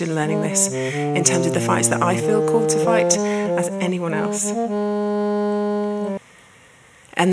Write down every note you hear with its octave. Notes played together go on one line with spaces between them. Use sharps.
G#3
G3
C3
D3
C3
A#2
D#3
F3
G#3
F3
G3
G#3
G#3
A#3
G#3
G3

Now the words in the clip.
in learning this in terms of the fights that I feel called to fight as anyone else. And